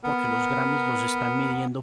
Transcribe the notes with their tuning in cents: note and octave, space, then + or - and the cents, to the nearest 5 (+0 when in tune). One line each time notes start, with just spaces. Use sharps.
B3 +0 A#4 +0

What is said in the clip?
porque los Grammys los están midiendo